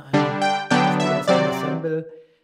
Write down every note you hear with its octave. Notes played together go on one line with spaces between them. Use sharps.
D3 G3 D4
G5
D3 F#3 B3 D4 G5
E5
C3 F#3 C4 D5